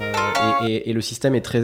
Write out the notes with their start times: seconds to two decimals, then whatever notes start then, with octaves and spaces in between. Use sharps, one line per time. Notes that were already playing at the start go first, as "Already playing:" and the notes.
Already playing: A#4
0.14 F4 A4
0.35 C#4 C#5 F5